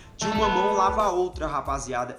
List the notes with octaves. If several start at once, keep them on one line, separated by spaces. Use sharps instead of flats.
A3
A3
B3